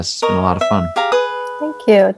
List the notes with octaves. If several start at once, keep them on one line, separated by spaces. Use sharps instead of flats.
A#4 C#5 D#5
E5
G4 G#4 F5 A#5
G#4 B4 D#6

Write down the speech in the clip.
It's been a lot of fun. Thank you.